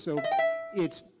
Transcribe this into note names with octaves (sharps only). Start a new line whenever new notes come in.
E5
D#5
G5
E5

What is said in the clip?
So it's,